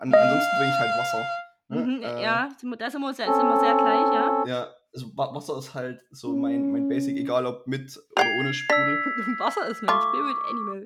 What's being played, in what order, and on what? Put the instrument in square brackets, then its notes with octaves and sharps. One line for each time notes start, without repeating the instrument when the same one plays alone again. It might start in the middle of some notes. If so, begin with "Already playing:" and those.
[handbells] D#5 [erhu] F5
[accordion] C4 C#4 A4
[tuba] C#4
[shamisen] G4 F#5 G5 [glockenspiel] G#6 C7 F7
[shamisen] D4 [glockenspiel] E6 B6
[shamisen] A3 F4 [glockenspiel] C#6 D6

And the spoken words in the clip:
An, Mhm. Ansonsten trinke ich halt Wasser. ne? Mhm, Äh, ja, da sind wir, sehr, sind wir sehr gleich, ja. Ja, also Wa- Wasser ist halt so mein, mein Basic, egal ob mit oder ohne Sprudel. Wasser ist mein Spirit Animal.